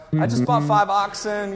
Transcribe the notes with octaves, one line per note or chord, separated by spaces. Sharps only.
D#3
A#2
B2
D3